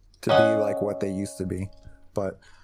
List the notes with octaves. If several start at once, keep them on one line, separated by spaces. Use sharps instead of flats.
C#4 D#5 F#5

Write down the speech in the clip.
to be like what they used to be. But